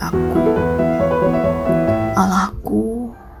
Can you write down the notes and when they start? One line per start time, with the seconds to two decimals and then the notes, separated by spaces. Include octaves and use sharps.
0.13 E2 F#4
0.35 E3 B3 E4
0.46 A4
0.56 E2 B4
0.78 E3 B3 E5
1.00 E2 C#5
1.11 B4
1.22 E3 B3 C#5
1.33 E5
1.44 E2 C#5
1.65 E3 B3 E5
1.87 A2 E5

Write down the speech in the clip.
aku. Allahku,